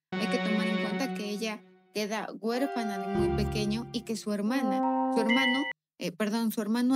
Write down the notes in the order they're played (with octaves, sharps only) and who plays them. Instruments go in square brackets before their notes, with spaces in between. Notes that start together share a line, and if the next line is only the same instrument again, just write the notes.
[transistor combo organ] F#3
[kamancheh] G4 F5
[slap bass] C#2 F3 [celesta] F4
[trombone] C4
[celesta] A#5
B6 C7 F#7